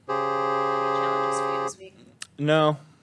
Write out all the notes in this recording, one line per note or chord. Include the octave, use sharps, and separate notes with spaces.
C#3 G4 G#4 C5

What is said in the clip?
Kyle lay down any challenges for you this week? No,